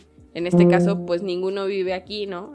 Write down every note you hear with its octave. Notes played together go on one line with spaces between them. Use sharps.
F3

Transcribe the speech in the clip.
en este caso, pues ninguno vive aquí, ¿no?